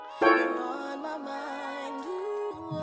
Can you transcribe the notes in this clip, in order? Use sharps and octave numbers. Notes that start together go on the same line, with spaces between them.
E4 F4 A4 C#5 G5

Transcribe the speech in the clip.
You're on my mind. Ooh,